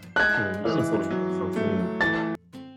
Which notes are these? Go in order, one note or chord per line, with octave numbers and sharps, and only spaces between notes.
F#6
G#3 G#6
E3
F#3
A3
E3 A6